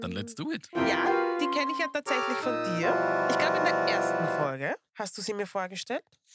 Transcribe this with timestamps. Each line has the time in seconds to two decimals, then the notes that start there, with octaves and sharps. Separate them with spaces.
0.75 F2 C3 E3 F4 A#4 E5 G5
1.06 F#4 G4 A#4 B4 F5 G5
1.40 C#4 C6
2.07 G4 A4 C#5 A#5 D6 F6
2.42 A#2 D#4 D#6 E6
2.82 B2 E3 F3 G3 F4 F#4